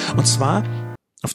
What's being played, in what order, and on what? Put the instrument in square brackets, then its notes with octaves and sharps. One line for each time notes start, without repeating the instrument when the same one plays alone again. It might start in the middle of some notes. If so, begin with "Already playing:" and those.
Already playing: [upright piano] F3 G#3 B3 D4
[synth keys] A#2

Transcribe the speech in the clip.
Und zwar auf